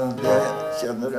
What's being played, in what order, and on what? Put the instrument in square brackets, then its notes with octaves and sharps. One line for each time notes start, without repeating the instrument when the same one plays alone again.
[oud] C#3
[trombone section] G#2 [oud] D#3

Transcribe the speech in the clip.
det jeg kjenner.